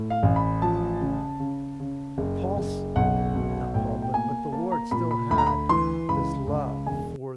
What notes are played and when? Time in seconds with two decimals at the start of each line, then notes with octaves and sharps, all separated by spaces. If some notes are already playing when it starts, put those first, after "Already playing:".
Already playing: A2
0.10 F5
0.23 A1
0.36 B5
0.62 F3 A5
1.01 C#3
1.40 C#3
1.80 C#3
2.18 F#1
2.57 F#1
2.96 B1 F#5
3.35 B2
3.74 A2 G5
4.02 G5
4.14 A#3 G#5
4.52 A#3 A5
4.72 A#5
4.91 A#2 B5
5.11 B5
5.31 D2 B5
5.38 A#5
5.46 B5
5.69 E3 C6
6.09 C#2 B5
6.47 C#2
6.86 E1 G#5